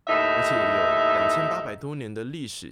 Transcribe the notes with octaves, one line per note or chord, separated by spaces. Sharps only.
D#2 A2 D#4 E5